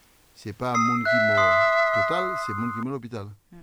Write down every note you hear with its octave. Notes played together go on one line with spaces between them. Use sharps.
D#6 E6 C7
E5 F#6
C6 D#6 C7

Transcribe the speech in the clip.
C'est pas monde qui meurt total, c'est monde qui meurt à l'hôpital.